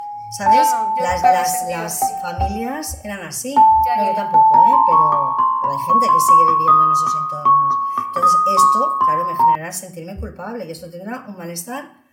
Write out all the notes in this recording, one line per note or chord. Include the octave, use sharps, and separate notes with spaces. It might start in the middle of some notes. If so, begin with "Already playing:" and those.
Already playing: G#5
A5
F#5
G5
G5
A5
A5
A#5
C6
C#6
D6
C6
B5
C#6
C6
C#6
D6
D#6
D6
C#6
D6
D6
D6
D#6
C#6
D6
C6
A#5